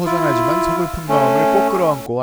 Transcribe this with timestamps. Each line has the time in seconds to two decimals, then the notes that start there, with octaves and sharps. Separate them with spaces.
0.06 E4 F4
1.09 A3 C#4